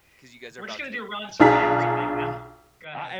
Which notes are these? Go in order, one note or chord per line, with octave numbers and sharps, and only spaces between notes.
B1 D4 F4 G#4 A#5 B6